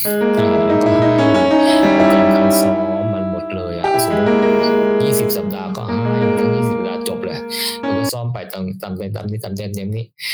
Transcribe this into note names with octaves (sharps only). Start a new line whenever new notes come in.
G#3
A#3
E4
E4
D#4
E4
D#4
C#4
C#4
D#4
E4
G3
E4
G4
E4
G#3
A#3
A#3
G#3
A#3
G#3
A#3
A#3
C#4